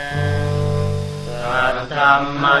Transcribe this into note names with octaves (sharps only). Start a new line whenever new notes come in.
G2 D3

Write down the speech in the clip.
สัทธรรม